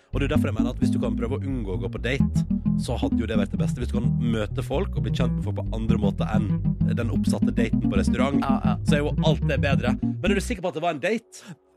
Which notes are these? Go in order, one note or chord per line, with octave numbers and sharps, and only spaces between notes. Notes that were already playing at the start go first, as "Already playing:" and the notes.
G1
G2 G#3 B3
G#1 A#3 C#4
G#2 G#3 B3
A#1
G2
G1
A#2
A#1
D#2 E3 G#3
E3 G#3
E1
G3 A#3
B2 E3 G#3
C#2
C#4
D#2 G#3 B3
E1 G3 A#3
G3
C#3 E3
C#2
G#3
D#2 D#3 G3
E1
B2
B1
B2 D#3
D#3
B1 E3
G2
G1
D#2 D#3 G3
D#3 G3
E1
E3
G2 D#3 G3
E3
G1
D#3 G3
G2 E3 G#3
G#1
G#3
G#2 G3 A#3
G#3 B3
G#1
G#3 B3
B2 G#3 B3
A#3 C#4
C#2 G#3 B3
G3 A#3
E2 G#3 B3
A#3 C#4
E1
G#3 B3
G#2 E3 G#3
A#1 E3 G#3
C#3
E3
D#3 G3
C#2
D#3
G2 E3
D#3 G3
G#1
G#3 B3
A#2 A#3 C#4
B1 G#3 B3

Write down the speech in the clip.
Og det er derfor jeg mener at hvis du kan prøve å unngå å gå på date, så hadde jo det vært det beste. Hvis du kan møte folk og bli kjent med folk på andre måter enn den oppsatte daten på restaurant, Ja, ja. så er jo alt det bedre. Men er du sikker på at det var en date?